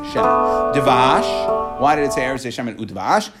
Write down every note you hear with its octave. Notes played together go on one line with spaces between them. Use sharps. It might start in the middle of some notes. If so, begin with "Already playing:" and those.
Already playing: D4
A3
B3
G3
A3